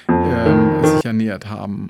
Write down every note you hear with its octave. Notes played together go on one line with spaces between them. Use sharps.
F2
D#3
D#3